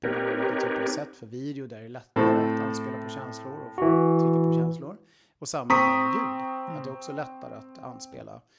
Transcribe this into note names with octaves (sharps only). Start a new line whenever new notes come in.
C4 D#4 G4 A#4 B4 C#5
A2 C4 A4
E3 F#4
C4 A#5 C#6 D#6 B6